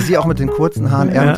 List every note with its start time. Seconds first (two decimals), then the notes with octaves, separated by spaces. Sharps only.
0.13 E5
0.29 B1
0.48 G#4
0.76 A2
0.99 F#3
1.15 B3